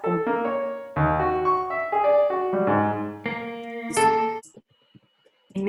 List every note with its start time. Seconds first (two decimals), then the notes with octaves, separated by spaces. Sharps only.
0.04 A4
0.26 A#3
0.45 C#5
0.96 D#2
1.20 F#4
1.45 C#6
1.70 E5
1.92 G#4
2.04 D5
2.30 F#4
2.53 G3
2.67 G#2
3.26 A#3
3.97 A4